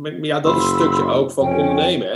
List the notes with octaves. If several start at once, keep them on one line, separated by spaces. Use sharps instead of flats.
F#1 B5 C6 E6
F2 C#4 G5